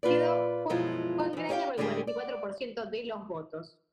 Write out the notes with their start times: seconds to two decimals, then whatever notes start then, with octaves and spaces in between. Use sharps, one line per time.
0.03 A#2 F4 B4 D5
0.70 F#2 B2 F3 G#3 E4 F4
1.33 E3 F3
1.49 C#4 G4 D5 F5 G5
1.77 A2 D3 G3 G#3 G4 G#4
2.07 D5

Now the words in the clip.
quedó Juan Graña con el 44% de los votos.